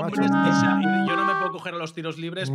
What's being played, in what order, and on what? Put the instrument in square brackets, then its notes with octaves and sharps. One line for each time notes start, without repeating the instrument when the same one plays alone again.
[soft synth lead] G3 [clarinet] C#4
[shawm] D#4
[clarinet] E4 [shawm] F#5
[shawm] G4 [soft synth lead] C#6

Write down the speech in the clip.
y yo no me puedo coger a los tiros libres, Mm.